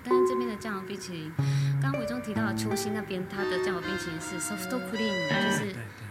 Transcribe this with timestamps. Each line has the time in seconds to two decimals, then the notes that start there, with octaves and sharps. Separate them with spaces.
0.11 F#4
1.39 C#3
1.94 D5
2.36 A2
2.71 G4
3.36 D#4 F#4 A5
3.83 D#4 F4 C5
4.20 F5
4.56 F#3
4.94 C#5 B5
5.31 D#2 G3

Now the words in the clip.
但是这边的酱油冰淇淋，刚刚伟忠提到的秋溪那边，它的酱油冰淇淋是 soft cream，就是。